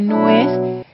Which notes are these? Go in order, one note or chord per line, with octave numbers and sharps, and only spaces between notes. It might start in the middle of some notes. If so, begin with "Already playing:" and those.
B2 F#3 D4 E4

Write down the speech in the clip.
no es